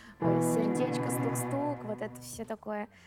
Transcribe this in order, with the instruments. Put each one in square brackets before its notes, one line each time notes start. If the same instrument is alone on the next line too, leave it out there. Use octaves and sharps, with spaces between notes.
[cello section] B2 [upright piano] E3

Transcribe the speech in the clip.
э, сердечко, стук-стук, вот это все такое.